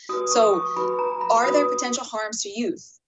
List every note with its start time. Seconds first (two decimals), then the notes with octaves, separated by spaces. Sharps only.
0.09 F#4 B4 D#6
0.31 C#6
0.43 D#6
0.54 C#6
0.76 F#4 B4 B5
0.99 A#5
1.21 B5
1.43 F#4 B4 D#6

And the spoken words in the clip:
So, are there potential harms to youth?